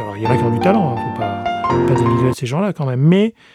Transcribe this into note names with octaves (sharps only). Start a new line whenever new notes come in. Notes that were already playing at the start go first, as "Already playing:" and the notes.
Already playing: A#5
G2 F3 A#3 A5
G5
A5
F5
F5
C6
F2 C3 F3 A#3 A#5
A#5
C6